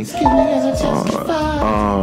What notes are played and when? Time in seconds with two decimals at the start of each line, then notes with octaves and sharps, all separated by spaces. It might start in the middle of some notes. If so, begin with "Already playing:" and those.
0.13 F5
0.19 E5
0.25 A5
0.31 E5
0.37 D#5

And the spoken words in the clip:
Excuse me, as I testify.